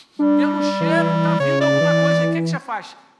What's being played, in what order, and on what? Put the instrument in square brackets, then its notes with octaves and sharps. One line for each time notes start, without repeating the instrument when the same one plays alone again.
[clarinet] G3 [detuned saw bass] D4
[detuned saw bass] E3
[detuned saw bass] C#3 [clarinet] C#5
[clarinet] D5
[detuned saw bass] E3